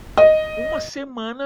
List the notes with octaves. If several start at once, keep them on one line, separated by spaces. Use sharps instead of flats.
D#5